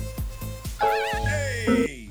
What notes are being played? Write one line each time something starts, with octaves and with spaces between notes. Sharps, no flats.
A4 C#5 E5 G#5
G2 G#6
A3 B3 C4 A#4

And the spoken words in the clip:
Hey!